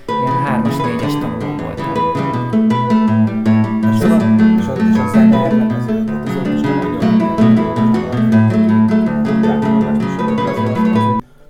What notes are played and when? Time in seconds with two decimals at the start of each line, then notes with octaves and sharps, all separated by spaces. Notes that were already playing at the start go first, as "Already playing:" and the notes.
0.08 D2 B4
0.27 C#3 E3
0.47 D2
0.65 C#3 E3
0.80 B4
0.84 E2 C#5
1.02 D3 G3
1.21 E2
1.40 D3 G3
1.59 E2
1.77 C#3 E3 G3
1.96 E2 B4
2.15 C#3 E3 G3
2.33 B2
2.53 A3
2.70 B2 B4
2.90 A3
3.08 A2
3.27 G3
3.45 A2 C#5
3.64 G3
3.83 A2
4.01 F#3 A3
4.20 A2 D5
4.39 F#3 A3
4.58 G2
4.76 F#3 A3
4.95 G2 C#5
5.14 F#3 A3
5.32 B2 B4
5.45 E4
5.51 A3
5.70 B2
5.88 A3
6.08 D2
6.26 C#3 F#3
6.45 D2 D4
6.64 C#3 F#3
6.82 E2
7.00 B2 F#3 A3
7.20 E2 E4
7.38 B2 F#3 A3
7.57 E2 E4
7.76 B2 A3
7.94 E2 F#4
8.12 B2 A3
8.32 A2
8.50 F#3 A3
8.69 A2
8.88 F#3 A3
9.06 D2
9.25 C#3 F#3 A3
9.43 D2 A4
9.62 C#3 F#3 A3
9.81 D2
10.00 C#3 F#3
10.19 D2 B4
10.28 C#5
10.38 C#3 F#3 B4
10.47 C#5
10.56 A2 B4
10.66 C#5
10.75 F#3 A3 B4
10.85 C#5
10.93 A2 B4